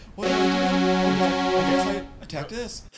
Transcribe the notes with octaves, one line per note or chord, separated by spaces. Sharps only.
F#3 C#4